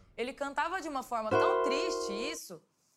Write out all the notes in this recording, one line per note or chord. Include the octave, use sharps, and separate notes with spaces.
E4 F#4 A#4 C5 C6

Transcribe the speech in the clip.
Ele cantava de uma forma tão triste isso